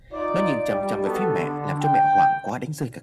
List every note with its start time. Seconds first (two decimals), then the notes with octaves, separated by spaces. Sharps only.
0.13 D#4 F4 D5
0.69 G3
1.04 B3 D#4 F#4 G4 A4
1.35 D3
1.82 G5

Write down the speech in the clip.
Nó nhìn chằm chằm về phía mẹ, Làm cho mẹ hoảng quá đánh rơi cả